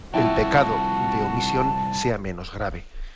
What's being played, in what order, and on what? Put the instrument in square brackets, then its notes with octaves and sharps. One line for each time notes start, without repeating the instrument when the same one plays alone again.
[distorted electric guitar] C2 F3 [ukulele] E4 G5 [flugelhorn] F#4 [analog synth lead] A5